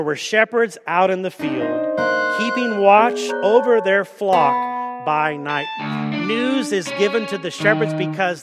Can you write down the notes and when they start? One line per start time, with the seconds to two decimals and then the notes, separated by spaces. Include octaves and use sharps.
1.39 C4 D4 D#4
1.61 C5 D#5
1.98 A#3 C5 F#6
2.97 B3 G#4 D5 G6
3.28 C5 C#5 A#5 C#6 F#6 G6
3.52 C#5 A5
4.33 B3
5.50 A5
5.80 D2
6.13 D4
6.87 C#4
7.60 D#3